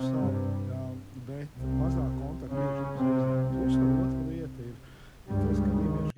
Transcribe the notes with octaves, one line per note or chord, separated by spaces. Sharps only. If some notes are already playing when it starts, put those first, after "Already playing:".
Already playing: C3
G2 G3
C2 C3
C#3 C#4
C3 C4
C2 C3
C#2 G2 C#3 G3
D#3